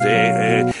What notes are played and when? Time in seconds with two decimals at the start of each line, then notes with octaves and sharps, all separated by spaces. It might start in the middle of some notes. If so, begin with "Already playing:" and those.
Already playing: B2 F5
0.14 F#3
0.48 B2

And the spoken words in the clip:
de, eh,